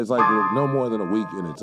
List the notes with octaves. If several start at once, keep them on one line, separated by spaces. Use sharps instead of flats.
A5 C6 D6 D#6 G#6 A6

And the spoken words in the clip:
is like no more than a week and it's